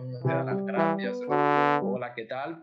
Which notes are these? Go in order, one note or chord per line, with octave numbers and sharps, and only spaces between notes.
C3 E3
G3
E3 G3
B3
D3 F#4
B3
G3